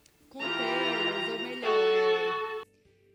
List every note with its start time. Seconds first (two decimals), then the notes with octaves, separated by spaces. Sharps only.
0.40 E3 F4 G4 A#5
1.63 F#4 A4 A5